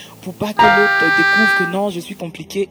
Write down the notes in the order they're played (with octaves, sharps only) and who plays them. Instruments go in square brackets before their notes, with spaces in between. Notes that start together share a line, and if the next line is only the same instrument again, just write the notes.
[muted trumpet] G4 [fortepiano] F5 A#5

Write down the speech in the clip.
pour pas que l'autre découvre que non, je suis compliqué.